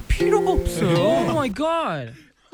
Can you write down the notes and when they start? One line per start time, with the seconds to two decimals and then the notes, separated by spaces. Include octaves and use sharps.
0.20 F3 G4
0.65 A#2
0.95 A#5 B5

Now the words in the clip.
필요가 없어요. oh my god.